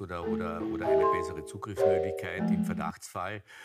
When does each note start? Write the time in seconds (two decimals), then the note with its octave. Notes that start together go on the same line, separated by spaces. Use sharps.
0.22 A3 A4
0.60 E4
0.83 G4 D#5 E5 G#5
0.98 A4 C6
1.77 G4 A#4 C5 C#5 D#5 F#5
2.37 F3 G#3 A3